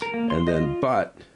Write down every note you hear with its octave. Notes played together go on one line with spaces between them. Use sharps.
A#4
A#3
C6
D#5
F4